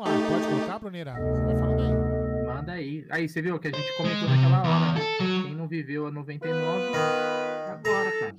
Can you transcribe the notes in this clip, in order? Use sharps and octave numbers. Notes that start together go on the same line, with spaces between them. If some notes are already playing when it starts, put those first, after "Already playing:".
A3 D#4 G4
F1 D2 B3 A4 D#5
C5
G#3
C3
E2
A4
F#3
B3 F4 B4
D#3
A4 A#5